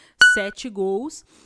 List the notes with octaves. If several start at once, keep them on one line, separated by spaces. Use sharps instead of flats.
F#6